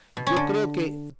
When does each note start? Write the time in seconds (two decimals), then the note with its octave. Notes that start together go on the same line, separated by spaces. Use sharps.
0.17 B2
0.27 C#4
0.36 D3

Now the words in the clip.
yo creo que